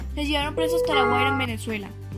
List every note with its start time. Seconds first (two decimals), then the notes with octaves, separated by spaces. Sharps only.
0.57 B4
0.92 G#4 C#6 F6 C7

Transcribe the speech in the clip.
le llevaron presos a Taraguaira en Venezuela.